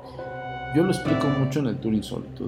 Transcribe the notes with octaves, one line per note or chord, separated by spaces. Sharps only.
C5 F#5
A2 C4 D5 E5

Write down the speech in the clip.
Yo lo explico mucho en el tour insólito.